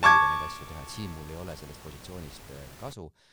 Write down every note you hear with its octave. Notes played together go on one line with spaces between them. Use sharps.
A5 C#6 D6 G#6